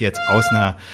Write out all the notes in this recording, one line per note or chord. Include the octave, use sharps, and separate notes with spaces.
F5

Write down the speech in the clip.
jetzt aus einer